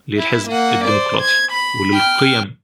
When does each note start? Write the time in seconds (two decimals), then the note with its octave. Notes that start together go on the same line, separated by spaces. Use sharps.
0.17 E4
0.48 A#3 F#5
0.84 C5 D5
1.21 G#6
1.52 B5
1.93 G5 F6